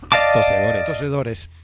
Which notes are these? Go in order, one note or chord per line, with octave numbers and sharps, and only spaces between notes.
D5 D#5 F5 A5 D6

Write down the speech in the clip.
tosedores. Tosedores.